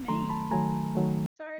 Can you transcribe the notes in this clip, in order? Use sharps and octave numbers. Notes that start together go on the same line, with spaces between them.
D#3 F#3 A3 A#5 C6
A5 B5
D#3 F#3 A3 G#5 A#5
D#3 F#3 A3